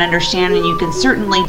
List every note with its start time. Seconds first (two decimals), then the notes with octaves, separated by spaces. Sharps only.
0.04 A#5
0.16 C5
0.35 F#4
0.47 G#4
0.61 D6
0.79 B5
0.94 F#4
1.10 E4
1.27 B5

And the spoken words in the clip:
understand and you can certainly